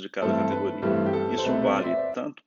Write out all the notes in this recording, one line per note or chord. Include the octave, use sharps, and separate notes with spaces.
G2 E3 A3 C4 A4
B4
G2 E3 A3 C4 G4
G4
A4
C5
C2 B2 A3 C4 B4
B4
C5
D5
E5